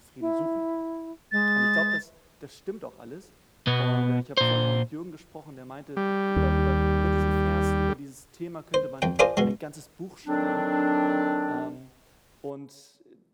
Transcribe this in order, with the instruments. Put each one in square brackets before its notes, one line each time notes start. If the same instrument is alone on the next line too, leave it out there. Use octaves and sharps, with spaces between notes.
[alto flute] E4
[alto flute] G#3 [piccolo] A6
[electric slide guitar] B2 B3
A#2 C5
[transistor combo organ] G3
[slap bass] D#2
[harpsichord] C5
F2 G5
D4 F4 G#4 A#4 C5 D5
B2 G#3
[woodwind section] D3 D#3 F#3 C4 D4